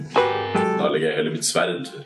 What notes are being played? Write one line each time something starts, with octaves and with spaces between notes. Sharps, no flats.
F#4 G4 A#4 B4 G#5
F#3 G#3 G4 A4